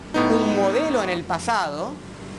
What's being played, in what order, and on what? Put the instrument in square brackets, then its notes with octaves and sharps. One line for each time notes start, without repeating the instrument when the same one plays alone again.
[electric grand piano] A2 B3 D#4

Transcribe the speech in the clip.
un modelo en el pasado